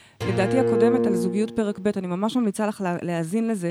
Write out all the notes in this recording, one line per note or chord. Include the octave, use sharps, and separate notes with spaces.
A#2 A#3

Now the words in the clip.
לדעתי הקודמת, על זוגיות פרק ב', אני ממש ממליצה לך לה- להאזין לזה.